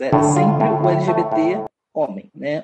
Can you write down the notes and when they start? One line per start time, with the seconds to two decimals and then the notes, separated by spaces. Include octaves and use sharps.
0.12 A2 D3
0.36 F4
0.60 A2
0.84 A2
1.08 A3
1.32 A2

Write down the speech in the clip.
É sempre o LGBT homem, né?